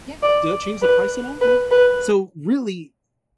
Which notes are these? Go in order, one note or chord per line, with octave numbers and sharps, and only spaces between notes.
D5
B4
B4
B4